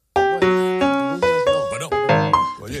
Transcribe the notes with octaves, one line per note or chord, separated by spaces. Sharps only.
G4
F#3
C#4
B4
C#5
G#4
G#1
C6